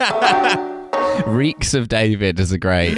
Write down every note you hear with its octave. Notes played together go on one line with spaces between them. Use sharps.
A3
F#3 D4 G4
D#4 C#5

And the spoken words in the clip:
Reeks of David is a great.